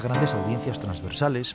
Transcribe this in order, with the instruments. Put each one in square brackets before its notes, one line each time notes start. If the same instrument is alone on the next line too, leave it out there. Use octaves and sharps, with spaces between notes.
[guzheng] D3 G3 A3 C4 D#4